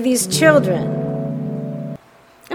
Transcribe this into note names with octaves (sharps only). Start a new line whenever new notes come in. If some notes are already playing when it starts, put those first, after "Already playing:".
F#3
D3
E3
A3
B3
C#4
B3
A3
G3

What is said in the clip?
these children. I